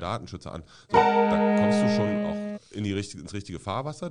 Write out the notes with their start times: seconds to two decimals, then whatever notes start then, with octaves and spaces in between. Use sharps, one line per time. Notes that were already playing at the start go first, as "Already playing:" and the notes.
0.94 G#3 A#4 F#5 A5